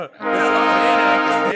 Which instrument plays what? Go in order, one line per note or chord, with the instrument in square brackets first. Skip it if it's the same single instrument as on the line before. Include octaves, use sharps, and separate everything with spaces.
[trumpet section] G#3 C4 D#4 A#4 F5